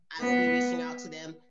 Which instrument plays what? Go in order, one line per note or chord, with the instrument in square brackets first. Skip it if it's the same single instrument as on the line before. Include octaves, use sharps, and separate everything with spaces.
[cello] B3